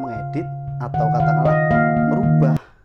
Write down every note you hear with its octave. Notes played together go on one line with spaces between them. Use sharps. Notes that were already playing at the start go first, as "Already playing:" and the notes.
Already playing: F5
C#3
C#3
C#3
D#3 F#5
D#3 F5
D#3 D#5
A#3 F5
A#3
D#3